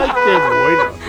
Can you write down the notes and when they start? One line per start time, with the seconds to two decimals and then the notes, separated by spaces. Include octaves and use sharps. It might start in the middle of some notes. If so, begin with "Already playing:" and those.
0.16 B4
0.50 B4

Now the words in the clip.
qué bueno.